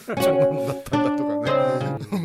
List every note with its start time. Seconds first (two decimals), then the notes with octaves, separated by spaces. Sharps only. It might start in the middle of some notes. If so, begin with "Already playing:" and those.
0.17 C#4 F#4
0.93 D4
1.45 C#3 C4 D#5
1.80 C#3